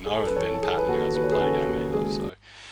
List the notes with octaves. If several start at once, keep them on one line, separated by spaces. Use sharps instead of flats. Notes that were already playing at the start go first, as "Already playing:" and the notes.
G#4
A4
B4
E3 A4 C#5
A4
E3 G#4
B4
D#2 F#4 A4
D#2 B4
C#5
G#4 B4
C#3 F#4 A4
D#2
G#3 G#4